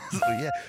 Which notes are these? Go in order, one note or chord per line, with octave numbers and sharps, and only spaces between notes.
F5